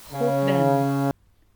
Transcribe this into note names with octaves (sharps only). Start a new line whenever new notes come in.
C#3